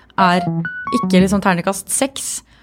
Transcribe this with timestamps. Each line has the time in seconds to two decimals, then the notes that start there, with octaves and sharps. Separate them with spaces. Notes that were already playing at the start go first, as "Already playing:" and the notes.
0.20 F5
0.47 E3
0.65 F#6
0.87 C#6
1.03 F#3
1.20 D#2